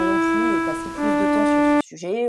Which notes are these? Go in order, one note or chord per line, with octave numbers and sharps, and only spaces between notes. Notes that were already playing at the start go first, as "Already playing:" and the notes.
Already playing: E4
D4